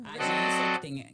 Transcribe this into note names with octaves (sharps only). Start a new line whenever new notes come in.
F#3 C4 F#4 A4 D5 D#5